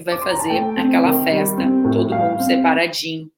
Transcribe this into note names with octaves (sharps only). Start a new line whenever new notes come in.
D6
C6
A#5
A5
A3 G5
C4
D#3
G3
C4
A2
G3 F5
C4